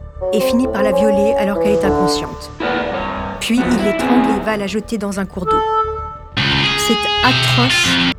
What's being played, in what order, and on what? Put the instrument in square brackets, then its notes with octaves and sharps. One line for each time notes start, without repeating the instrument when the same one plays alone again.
[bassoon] F#3
C4
A2
C4
C#4
E3
D3
[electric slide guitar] E4 A#4 B4 D5
G2 C#5
F3 F#3 B3
E4
B3 C4 E4 G#4
[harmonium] A4
[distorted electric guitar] C#2
G#4
E5 G5
F4
F2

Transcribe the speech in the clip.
et finit par la violer alors qu'elle est inconsciente. Puis il l'étrangle et va la jeter dans un cours d'eau. C'est atroce